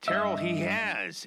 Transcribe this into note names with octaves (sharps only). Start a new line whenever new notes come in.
G2 D#5 E5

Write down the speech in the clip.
Terrell. He has,